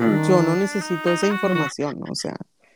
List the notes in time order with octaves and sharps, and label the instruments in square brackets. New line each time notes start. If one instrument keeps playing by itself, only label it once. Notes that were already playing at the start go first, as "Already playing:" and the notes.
Already playing: [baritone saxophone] D4
[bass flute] D#3
[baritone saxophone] D#4
D#4
D#4
F#4
[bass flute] F#3
[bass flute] D#3 [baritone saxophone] F#4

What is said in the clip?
yo no necesito esa información, o sea,